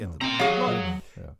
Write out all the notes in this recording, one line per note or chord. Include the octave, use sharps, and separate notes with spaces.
C4 F4 A#5
F#3 G#4 F5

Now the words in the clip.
Gänsemarkt. Läuft. Genau, ja.